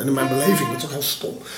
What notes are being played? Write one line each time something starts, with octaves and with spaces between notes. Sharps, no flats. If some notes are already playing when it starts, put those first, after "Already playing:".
F4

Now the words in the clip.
En in mijn beleving, dat is ook heel stom.